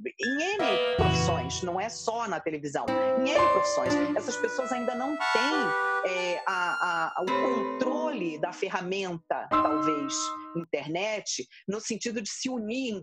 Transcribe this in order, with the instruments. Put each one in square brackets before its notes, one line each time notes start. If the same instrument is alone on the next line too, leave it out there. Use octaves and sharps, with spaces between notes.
[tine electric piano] G#6 A6
[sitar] A#3 B3 [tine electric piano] D#5 E5
[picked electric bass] F2 A#2 C#3 [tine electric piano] E3 [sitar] F#4 B4
[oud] C4 E4
[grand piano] D5 C6
[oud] F3 D4
[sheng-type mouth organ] B4
E5
F#5 A5 B5 C#6 F6
G4 B4
A5
F6
[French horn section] C3 G4 C#5 [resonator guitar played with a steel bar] A3 C4 B4
[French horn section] B3 D#4
[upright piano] D#4 C6 E6